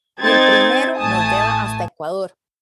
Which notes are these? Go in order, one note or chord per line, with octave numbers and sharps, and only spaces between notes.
C4 D#4 G#6 A6
A1 A3 G#5 A5 D#6